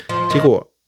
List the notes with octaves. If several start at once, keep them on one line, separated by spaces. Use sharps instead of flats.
F3
D#3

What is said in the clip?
结果